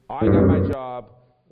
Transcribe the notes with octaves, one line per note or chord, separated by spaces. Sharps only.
A2
G2
B2
F#2